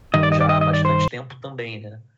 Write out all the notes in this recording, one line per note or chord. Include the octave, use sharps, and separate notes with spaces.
G2 D#3 D#5
D5
D#5
D5
D#5
D#5
D5
C5